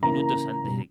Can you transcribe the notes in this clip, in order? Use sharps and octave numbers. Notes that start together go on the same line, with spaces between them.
C#3 E3 A#3 A#5
B2 G3